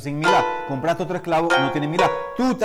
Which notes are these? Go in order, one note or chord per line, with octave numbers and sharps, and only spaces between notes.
D#3 F4 A4 B4
F3 F#3 C#4 G5
A#4 B4 C#5